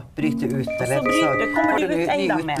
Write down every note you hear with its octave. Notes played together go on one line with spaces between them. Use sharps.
A#3 C#4
D#5 D7
G#4 C5 D#5 D#6 B6 D7
D4 B6
F5 G#5 B5 F#6 A6 B6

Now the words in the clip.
bryter det ut? Og så, bryter, så kommer det ut enda mer.